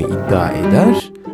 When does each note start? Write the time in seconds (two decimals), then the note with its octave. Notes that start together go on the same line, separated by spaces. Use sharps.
0.11 F#1
0.27 B1
0.46 D#4
0.63 G3
0.83 F#2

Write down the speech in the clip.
iddia eder